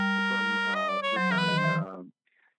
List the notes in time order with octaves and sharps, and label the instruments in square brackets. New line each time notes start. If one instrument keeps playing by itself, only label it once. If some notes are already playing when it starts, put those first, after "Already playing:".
Already playing: [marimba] G3 [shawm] A#4
[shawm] D#5
D5
C#5
[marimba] F#3 [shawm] C5
[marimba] E3 [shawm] A#4
[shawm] B4
[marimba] D#3
[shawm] C5
[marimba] E3